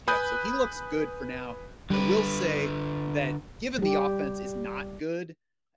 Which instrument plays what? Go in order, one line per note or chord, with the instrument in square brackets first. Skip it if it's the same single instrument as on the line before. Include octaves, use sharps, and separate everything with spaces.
[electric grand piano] B4 G#5 B5 D#6 F#6 G6
[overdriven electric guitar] D3 B4 [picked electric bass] G3
[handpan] G3 G4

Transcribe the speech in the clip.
gets. So he looks good for now. I will say that given the offense is not good,